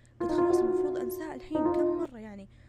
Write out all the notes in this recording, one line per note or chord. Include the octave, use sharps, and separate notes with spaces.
F4
D#4
F4
F#4
D#4
F4